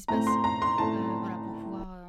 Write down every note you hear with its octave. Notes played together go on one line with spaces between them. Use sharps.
A2 A3 C4 A#5
C6
A#5
C6
A2 A3 C4 A5